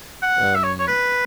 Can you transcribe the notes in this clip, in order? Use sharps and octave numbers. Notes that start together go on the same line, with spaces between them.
F#5
E5
C#5
C#5
B4